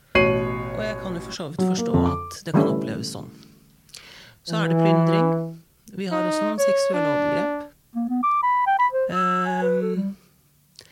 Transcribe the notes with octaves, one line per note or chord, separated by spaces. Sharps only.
A1 B2 C#5 C7 D#7 F#7
F#3
A#3
F2
D6
D3 E3 G3 A3 C#4 E4
E3
D#4
C#5
D4
A#3
B3
D6
B5
G5
B5
C5
E6
G#5
B4
A4
G3